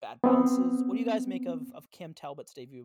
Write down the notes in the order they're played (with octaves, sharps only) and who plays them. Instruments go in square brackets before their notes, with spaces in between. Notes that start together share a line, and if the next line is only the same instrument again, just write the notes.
[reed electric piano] B3 C4